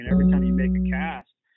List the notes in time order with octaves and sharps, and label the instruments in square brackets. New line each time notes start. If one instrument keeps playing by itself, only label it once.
[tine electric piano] B1 F#3